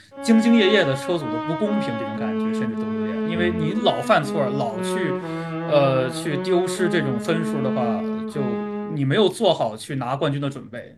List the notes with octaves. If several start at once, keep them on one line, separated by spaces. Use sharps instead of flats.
C#4
D#4
C#4
A3
A3
B3
G#3
F#3
E3
F#3
G#3
A3
G#3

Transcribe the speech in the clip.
兢兢业业的车主的不公平，这种感觉甚至都有点，因为你老犯错，老去。呃，去丢失这种分数的话，就你没有做好去拿冠军的准备。